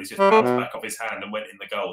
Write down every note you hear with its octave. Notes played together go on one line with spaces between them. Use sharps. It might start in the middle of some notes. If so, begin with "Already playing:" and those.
G3
A3
B2